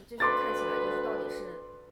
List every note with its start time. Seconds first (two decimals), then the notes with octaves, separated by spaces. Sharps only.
0.20 D2 B4 C6 D6 A6